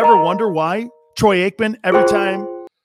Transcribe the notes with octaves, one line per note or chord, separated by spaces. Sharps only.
A#4 D#5 A#5
F4 G#4 C5 G5 C6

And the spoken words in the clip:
ever wonder why Troy Aikman, every time